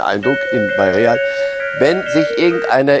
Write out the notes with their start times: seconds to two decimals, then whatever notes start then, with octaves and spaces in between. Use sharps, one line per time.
0.23 C#5 F#6 A#6 C#7 E7 G7
0.46 C5
0.69 C#5 G6 C7 E7 G7
1.14 G#6 C#7 F7
1.60 C#5 F6 G#6 B6 D7
1.76 D5
1.90 D#5
2.06 D5 G6 C7 E7 G7
2.28 A#4
2.51 A#4 D#6 G6 A#6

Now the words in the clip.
Eindruck in, bei Real. Wenn sich irgendeiner